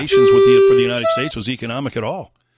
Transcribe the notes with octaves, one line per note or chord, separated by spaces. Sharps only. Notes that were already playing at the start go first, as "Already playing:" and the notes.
G4
E5